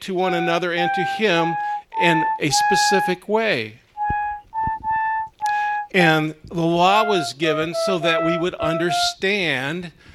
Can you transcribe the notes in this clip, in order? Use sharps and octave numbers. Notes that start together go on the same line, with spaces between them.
F#5
G5
G#5
A5
G#5
G#5
A5
A5
G#5
G5
F5
D#5
E5
E5
E5
F5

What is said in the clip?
to one another and to Him in a specific way. And the law was given so that we would understand